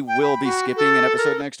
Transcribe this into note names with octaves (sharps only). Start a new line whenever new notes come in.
G5
B5
F#4
A4
A#4